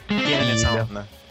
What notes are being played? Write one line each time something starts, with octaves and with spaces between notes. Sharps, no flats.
G#3
C4
D4
E4
D5